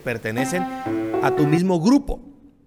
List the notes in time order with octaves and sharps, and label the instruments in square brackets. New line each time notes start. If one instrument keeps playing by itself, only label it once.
[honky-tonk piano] C4
A2
[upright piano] F#4
[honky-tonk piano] D3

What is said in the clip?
pertenecen a tu mismo grupo